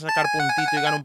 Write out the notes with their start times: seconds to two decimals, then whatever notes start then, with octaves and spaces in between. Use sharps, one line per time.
0.09 A5
0.24 G#5
0.40 F#5
0.49 G#5
0.58 F#5
0.67 G#5
0.77 F#5
0.86 G#5